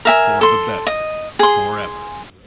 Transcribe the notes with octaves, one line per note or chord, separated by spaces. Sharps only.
A#4 E5 G#5
A4 C6
D#5
G#4 C6